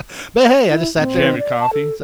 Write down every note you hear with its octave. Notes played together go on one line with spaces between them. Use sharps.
E4
C4
D5
A5
A4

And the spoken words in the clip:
but hey, I just sat Did you there. have your coffee?